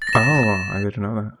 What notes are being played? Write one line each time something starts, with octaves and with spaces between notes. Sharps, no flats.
A6
A#6
E7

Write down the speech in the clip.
oh, I didn't know that.